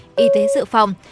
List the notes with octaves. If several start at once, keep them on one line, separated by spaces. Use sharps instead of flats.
C#5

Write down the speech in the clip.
y tế dự phòng